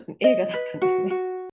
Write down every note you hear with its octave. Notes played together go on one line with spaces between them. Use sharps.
D#5
B4
F#4
F#4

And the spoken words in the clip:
映画だったんですね。